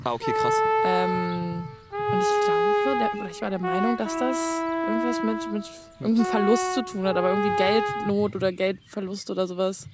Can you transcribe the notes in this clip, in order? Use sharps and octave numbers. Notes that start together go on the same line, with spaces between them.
A4
G#4
F#4
E4
F#4
G#4